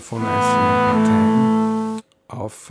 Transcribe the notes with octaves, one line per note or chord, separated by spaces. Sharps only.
A2 E3 B3
A3